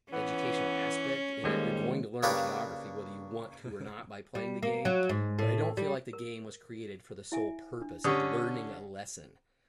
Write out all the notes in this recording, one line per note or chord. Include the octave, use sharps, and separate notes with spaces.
E3 B3 C#4
F2 D#3 G3 G#3 A#3
C#3 A#3 D4 G4 B4
G3
A#3
F#3
G#2
A2
G3
A#4
E4 E5 G#5
D4
D3 C#4 G4 D#6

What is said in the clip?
educational aspect in that you're going to learn geography whether you want to or not by playing the game but i don't feel like the game was created for the sole purpose of learning a lesson.